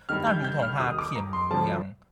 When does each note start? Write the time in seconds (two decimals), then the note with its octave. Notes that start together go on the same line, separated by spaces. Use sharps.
0.09 G2 D#3 F6
0.27 G6
0.44 G6
0.62 F6
0.80 D#2 D#3 D#6
0.99 D6
1.15 A#5
1.33 C6
1.51 D2 D3 F3 A5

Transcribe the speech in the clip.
那如同他的片名一样。